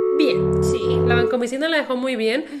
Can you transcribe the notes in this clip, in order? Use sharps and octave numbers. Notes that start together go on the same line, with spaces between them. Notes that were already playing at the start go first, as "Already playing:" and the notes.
Already playing: F#4 A4
E2 D3 F#3
F#2 E3 F#4 A4